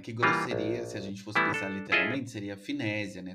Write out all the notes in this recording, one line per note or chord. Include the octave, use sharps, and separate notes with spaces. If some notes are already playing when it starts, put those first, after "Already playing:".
E3 G3 A#3 F4
A#1
E3 G3 A3 B3 E4
D4 A4
E4 F4 G#4 A4 D#5 E5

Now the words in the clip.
Que grosseria, se a gente fosse pensar literalmente, seria finésia, né?